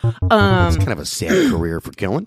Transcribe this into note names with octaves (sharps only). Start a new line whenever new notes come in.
A#2
F#2
G2
A#2
F#2
E2
G2